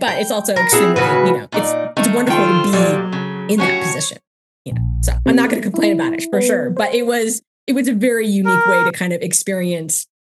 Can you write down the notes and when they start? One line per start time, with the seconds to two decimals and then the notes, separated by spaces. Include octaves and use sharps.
0.08 G5
0.56 A#4
0.72 C4 E4 G#4 F#5
0.96 A2 C#3 F#4 B4
1.52 A#2 D#4 D5
1.97 D#3 A3 D#4
2.27 D#3 F4 A4 C5 G5
2.73 A#2 F#3 G3 D5
3.12 C#3
3.58 A2 C#4 F#4 C#5
4.72 A#1
5.26 C3
5.45 A3
5.74 E4
6.33 B3
6.77 C5
8.45 A#4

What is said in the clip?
But it's also extremely, you know, it's it's wonderful to be in that position. You know, so I'm not going to complain about it for sure. But it was it was a very unique way to kind of experience